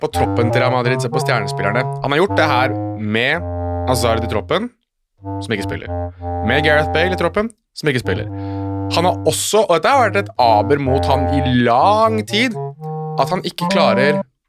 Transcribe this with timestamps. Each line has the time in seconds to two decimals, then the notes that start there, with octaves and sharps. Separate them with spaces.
0.14 F2
0.26 G2
0.38 G#2
0.50 A#2
0.81 C3
1.13 D#3
1.21 C#3
1.30 C3
1.39 C#3
2.29 G2
2.38 G#2
3.33 F2
5.21 G2
5.52 G2
5.84 F2
6.15 F2
8.04 G2
8.16 G#2
8.29 G2
9.92 G#2
10.39 G2
10.86 F2
11.80 G2
12.04 G#2
12.27 A#2
12.52 C#3
12.75 D#3
13.61 F3
13.69 G3